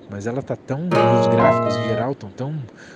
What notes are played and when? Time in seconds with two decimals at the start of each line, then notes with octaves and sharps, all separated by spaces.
0.91 A#2 F#3 G#3
1.39 E5 C6
1.65 D#5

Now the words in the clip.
Mas ela tá tão e os gráficos em geral estão tão